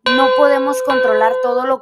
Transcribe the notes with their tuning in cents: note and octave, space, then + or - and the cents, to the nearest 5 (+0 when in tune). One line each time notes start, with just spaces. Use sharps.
C5 -35
C5 -40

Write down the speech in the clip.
no podemos controlar todo lo